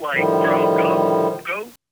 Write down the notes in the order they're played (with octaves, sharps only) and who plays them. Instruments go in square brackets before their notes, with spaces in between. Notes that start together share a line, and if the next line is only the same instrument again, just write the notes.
[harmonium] A2 D3 D#3 F3 G3